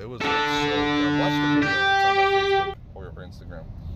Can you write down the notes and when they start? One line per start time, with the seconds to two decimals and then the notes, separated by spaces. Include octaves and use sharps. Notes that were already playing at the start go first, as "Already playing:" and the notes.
0.21 D3 A4
1.62 G4